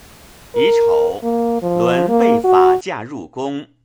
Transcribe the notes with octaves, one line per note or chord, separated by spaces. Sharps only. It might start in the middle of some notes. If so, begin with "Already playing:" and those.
A#4
A#3
F3
A#3
F#4